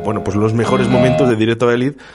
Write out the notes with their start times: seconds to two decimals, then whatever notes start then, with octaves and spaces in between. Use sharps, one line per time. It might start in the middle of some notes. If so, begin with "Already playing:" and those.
Already playing: C#2 C#3
0.64 C2 C3
0.91 D#2 D#3